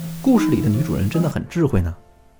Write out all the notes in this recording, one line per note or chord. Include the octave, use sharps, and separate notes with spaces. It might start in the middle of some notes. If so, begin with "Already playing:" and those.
Already playing: E3
G3 C4 D#4
E3
G3 C4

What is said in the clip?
故事里的女主人真的很智慧呢？